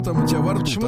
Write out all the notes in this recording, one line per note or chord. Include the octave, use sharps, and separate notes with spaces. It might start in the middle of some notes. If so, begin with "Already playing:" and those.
Already playing: B2
D#2 D#3 B3 D#4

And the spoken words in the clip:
там у тебя во рту? Почему